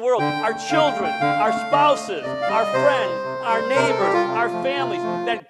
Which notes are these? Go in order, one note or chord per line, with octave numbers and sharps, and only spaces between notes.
D3 G5
A3
D3 F5
G5
A3
G5
D3 F5
A3 F5
D3 D#5
A3
C3 D5
F5
G3 D#5
C3 C5
G3
C3
G3
C3 A#4
A4
G3 G4
F4
C3
F3 A3
C3
F3 A3